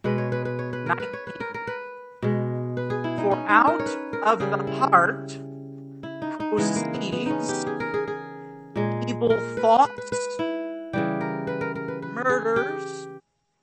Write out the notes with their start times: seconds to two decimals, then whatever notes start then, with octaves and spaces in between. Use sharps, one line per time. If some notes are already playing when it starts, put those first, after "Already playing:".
0.04 B2 G#3 B4
0.18 C#5
0.32 B4
0.45 B4
0.59 C#5
0.73 B4
0.86 A#4
1.00 B4
1.13 C#5
1.27 B4
1.40 A#4
1.54 A#4
1.67 B4
2.22 B2 G#3
2.77 B4
2.90 G#4
3.04 E4
3.18 D#4
3.31 C#4
3.49 D#4
3.67 A#4
3.80 C#5
3.86 B4
4.13 A#4
4.40 C#3 G3 G#4
4.67 E4
6.03 E4
6.22 D#4
6.40 D#4
6.57 C#3 E3 G#3 B3
6.76 A#3
6.94 B3
7.12 B3
7.26 C#4 D#4
7.49 G4
7.67 G#4
7.80 A#4
7.94 G#4
8.07 G#4
8.76 A#2 G#3
9.30 A#4
9.57 B4
9.85 B4
9.98 B4
10.12 B4
10.39 E4
10.93 C#3 E3 G3 G4
11.21 A#4
11.47 B4
11.61 A#4
11.75 A#4
11.88 B4
12.02 B4
12.29 G#4
12.56 G4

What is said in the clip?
19. For out of the heart proceeds evil thoughts, murders,